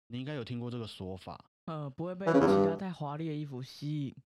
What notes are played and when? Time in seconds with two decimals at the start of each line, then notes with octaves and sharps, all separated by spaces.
2.27 E3
2.34 C#3
2.40 E2
2.47 G2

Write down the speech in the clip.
你应该有听过这个说法。呃，不会被其他太华丽的衣服吸引。